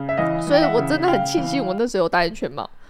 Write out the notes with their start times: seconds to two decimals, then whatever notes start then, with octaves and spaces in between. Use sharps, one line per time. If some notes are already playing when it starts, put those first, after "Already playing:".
Already playing: C#3
0.09 E5
0.17 E3 D#5 F5
0.47 E3
0.54 G5
0.62 E5 F#5
0.77 C#3
1.08 C#3 F5 G5
1.37 E3